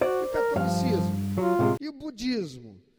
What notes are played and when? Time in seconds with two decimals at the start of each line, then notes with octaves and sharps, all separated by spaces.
0.01 F#4 C5 D5
0.30 A#4
0.56 G2 F3 F5
1.38 F#3 F4
1.59 A2 C3 G#3